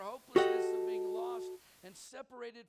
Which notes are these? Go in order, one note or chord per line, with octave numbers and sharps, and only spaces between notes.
F#4 G4 A4 D#5 F#5